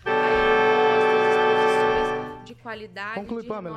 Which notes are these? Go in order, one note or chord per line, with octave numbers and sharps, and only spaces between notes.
B2 D3 F#3 G4 A4